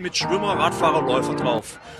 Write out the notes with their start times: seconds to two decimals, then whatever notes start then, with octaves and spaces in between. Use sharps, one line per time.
0.21 D#2 D#3 A#3 D#4
0.50 C2 A#2 G3
0.80 D3 F3 C4 G4 A#4
1.10 D3 F3 A#3 D4 G#4
1.40 D#3 G#3 D4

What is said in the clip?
mit Schwimmer, Radfahrer, Läufer drauf.